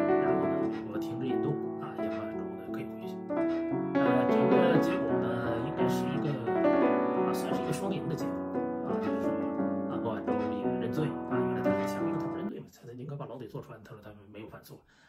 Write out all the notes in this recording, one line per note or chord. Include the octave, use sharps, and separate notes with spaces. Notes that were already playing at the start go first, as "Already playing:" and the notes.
Already playing: G2 D3 F#3 D4 E4
F#4
D3 F#3 E4
E4
A2
E3
A2 F#4
E3
A2 E4
F#3
A2
F#3
D4
E2 E4
C#3 F#3
C#4
E2 B3
A3
C#3 F#3
B3
E2 C#4
B2 F#3
E2
B2 F#3
A2
F#3 F#4
E4
D4
C#4
A2 B3
F#3
F#2 B3
E3
F#2 C#4
E3 B3
G2 A3
C#4
E3 D4
C#4
G2 C#4
E3
E2 B3
B2 F#3
E2
B2 F#3
G2 D4
E3